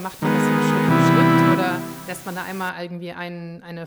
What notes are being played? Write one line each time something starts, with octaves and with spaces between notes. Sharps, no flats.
D#3 G#3 B3
C3 E3 G3 B3 E4